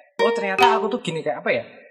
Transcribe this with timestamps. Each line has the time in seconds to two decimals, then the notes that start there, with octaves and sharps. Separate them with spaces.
0.19 A#4
0.59 G4 F#5 A#5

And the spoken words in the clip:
oh ternyata aku tuh gini kayak apa ya?